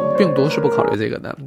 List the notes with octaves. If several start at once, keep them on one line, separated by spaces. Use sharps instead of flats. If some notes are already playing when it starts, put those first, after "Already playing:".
Already playing: C#3 F#3 A3 C4 C#5 D5
C5
C5
B4
A#4
A#4
G#4